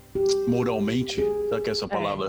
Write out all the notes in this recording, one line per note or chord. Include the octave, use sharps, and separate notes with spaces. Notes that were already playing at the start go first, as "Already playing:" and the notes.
G4
G#4